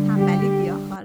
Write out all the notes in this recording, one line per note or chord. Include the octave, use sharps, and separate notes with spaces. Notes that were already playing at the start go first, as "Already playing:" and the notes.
Already playing: D3 G3
G4